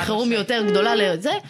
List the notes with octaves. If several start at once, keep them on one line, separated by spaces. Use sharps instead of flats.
G#4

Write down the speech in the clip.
חירום משמעית. יותר גדולה לזה,